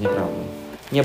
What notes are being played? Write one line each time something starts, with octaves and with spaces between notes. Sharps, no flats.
A3 D4 F#4 A4 B4 D5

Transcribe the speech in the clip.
nieprawdą. Nie,